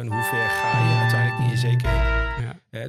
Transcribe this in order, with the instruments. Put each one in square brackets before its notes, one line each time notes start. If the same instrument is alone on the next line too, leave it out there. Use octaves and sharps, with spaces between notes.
[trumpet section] G3 A5
[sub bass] A#2
B2
[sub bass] A1 [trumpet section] E4 A#4 E5